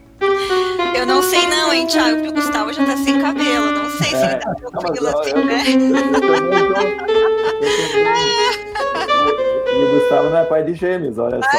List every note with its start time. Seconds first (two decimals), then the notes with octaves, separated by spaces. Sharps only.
0.21 G4
0.50 F#4
0.79 F4
1.08 F#4
1.36 F4
1.65 E4
1.94 D#4
2.35 D4
2.79 C#4
3.07 C#4
3.36 D4
5.36 C#4
5.65 C4
5.94 C#4
6.22 G4
6.52 G4
6.79 G#4
7.08 A4
7.37 A4
7.66 G#4
7.94 G#4
8.38 G#4
8.80 C#5
9.08 D5
9.38 C5
9.66 B4